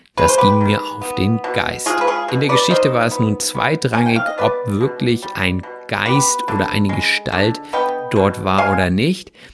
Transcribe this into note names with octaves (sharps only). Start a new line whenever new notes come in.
G#3 B4
C5
G4 B4
D#3
B3
B2
G#3 F4 G#4
B4
F4 G#4
B2
B4 D5
D#3 C5 D#5
B3
B3
D#3 G#5
G5
F5
D#5
B3 B4 D5
B2
G3
B2
B3 G4 B4
D3
G#3
D3
B3 D#5 G5
B2
G#3 F5 G#5